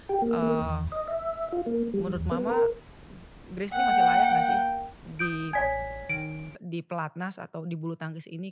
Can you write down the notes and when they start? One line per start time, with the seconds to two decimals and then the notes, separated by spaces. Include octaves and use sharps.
0.09 G4
0.22 A#3
0.42 A#3
0.61 E2
0.92 D#5
1.08 E5
1.52 F4
1.66 A#3
1.94 G3
2.15 E2
2.31 B3
2.50 A#4
3.72 A#3 F#5 G5
5.19 D#6 G6 D7
5.53 A1 C#5 D5 G#5 G#6 B6
6.09 D#3 D7